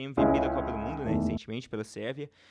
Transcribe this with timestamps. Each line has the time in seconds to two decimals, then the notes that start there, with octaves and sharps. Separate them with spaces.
0.17 C#2 C#3 G#3 C#4 E4
1.05 F#1 E2 D#3 A3